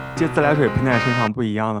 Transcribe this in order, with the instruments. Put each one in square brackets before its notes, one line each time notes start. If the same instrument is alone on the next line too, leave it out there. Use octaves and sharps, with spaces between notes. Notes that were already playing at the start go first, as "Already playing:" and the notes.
Already playing: [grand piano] C2
B2
C4
G#3
[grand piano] C2 [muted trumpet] D#4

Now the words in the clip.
接自来水喷在身上不一样的。